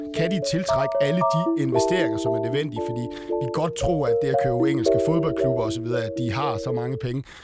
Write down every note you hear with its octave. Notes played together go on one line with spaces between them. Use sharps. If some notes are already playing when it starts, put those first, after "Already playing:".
Already playing: D4 A4 E5
A4 E5
C#5
E5 A#5 D6
C#5
E5 A#5 D6
E4
G4 A#4 E5 A5
E4
G4 A#4 E5 A5
D4
F4 A4 D5 A5
D4
F4 A4 D5 A5
A#4
C#5 F5
A#4
C#5 F5
E4
G4 A#4 C#5 E5
E4
G4 A#4 C#5 E5
E4
A#4 C#5
E4
A#4 C#5
A4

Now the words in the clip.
Kan de tiltrække alle de investeringer, som er nødvendige? Fordi vi godt tror, at det at købe engelske fodboldklubber osv., at de har så mange penge.